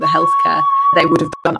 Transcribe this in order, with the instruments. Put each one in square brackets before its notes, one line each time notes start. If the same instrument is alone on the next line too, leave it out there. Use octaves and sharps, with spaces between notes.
[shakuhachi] C#6